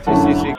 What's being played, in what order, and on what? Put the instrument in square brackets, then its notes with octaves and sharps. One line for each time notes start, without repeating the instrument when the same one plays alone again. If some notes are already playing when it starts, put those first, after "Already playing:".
[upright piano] F#2 D3 A3 C#4 E4 F#5 A5